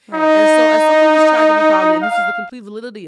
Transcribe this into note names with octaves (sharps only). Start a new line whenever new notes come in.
D#4
F5